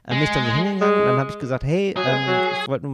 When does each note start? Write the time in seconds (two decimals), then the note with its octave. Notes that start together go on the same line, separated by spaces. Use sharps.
0.11 G#3
0.81 G#3
1.97 F#3 G#4
2.07 B3
2.12 G#3
2.27 F#3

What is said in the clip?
Dann bin ich dann so hingegangen, dann habe ich gesagt, hey, ähm, ich wollte nur